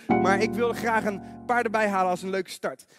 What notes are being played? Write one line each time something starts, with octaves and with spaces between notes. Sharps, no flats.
C#2 A#2 G3 F4 F#5 C#7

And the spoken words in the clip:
Maar ik wil graag een paar erbij halen als een leuke start.